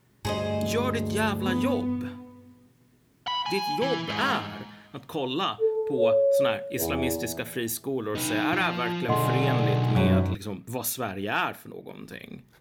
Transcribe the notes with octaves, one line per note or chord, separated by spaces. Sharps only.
D2 G2 G#4 C5 D#5
B3
B5
G#5
E3
G#2
A4
C#5
E2
D#4 B4
F3
B1 D3 G#4 D#5 F#5 C6
G#1 F#2